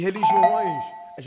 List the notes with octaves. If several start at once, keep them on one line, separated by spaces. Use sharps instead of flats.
B5
A5
G5
A5
F5